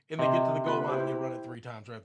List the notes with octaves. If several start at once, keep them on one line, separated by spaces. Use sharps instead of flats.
C3 D#5
F4 B4 B5
E4 G4 C5